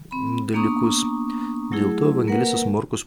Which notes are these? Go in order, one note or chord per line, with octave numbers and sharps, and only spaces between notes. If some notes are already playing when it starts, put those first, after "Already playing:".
C4 B5
A#3 B3 D4 A#5 C#6 D#6
F#3 A3 E4 G#4
A#3 A#4 B4 F#5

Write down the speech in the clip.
dalykus Dėl to evangelistas Morkus